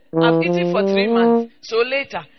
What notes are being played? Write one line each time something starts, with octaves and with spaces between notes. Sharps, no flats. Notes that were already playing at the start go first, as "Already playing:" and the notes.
E3
F3
G3
A#3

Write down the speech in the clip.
I've eaten for three months, so later.